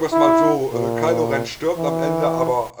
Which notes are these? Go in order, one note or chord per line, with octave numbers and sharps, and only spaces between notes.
E4
A#2
E3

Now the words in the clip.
wir es mal so, äh, Kylo Ren stirbt am Ende, aber